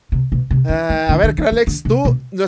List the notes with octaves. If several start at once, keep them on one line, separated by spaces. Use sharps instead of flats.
C3
B2
C3
D3
E3
D3
D3
E3
E3
D3
C3
B2